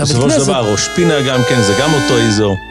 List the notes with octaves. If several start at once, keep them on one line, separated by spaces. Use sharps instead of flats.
G#4
A4
B4 C5 F#5 G5
D4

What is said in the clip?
הבית בסופו של כנסת. דבר, ראש פינה גם כן, זה גם אותו אזור.